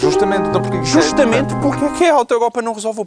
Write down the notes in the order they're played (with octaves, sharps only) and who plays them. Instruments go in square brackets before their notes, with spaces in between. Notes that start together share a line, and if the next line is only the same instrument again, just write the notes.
[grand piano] F#4
[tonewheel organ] D#4 [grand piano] G4
[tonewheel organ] G#3
B2
C4
D#4
G#3
B2
C4
D#4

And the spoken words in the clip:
Pois, justamente, então porque é Justamente porque é que a Auto Europa não resolve o